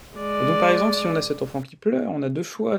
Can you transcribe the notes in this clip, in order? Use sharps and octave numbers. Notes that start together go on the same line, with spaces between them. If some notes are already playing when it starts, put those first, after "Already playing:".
G#3 D5